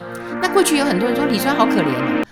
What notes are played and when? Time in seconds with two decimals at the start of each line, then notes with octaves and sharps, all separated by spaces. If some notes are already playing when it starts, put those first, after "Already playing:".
Already playing: A#2 F3
0.30 A#3 D4
0.61 A#3
0.91 C4
1.21 A#3 D4
1.53 C4 D#4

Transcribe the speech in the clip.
那过去有很多人说理专好可怜呢、哦。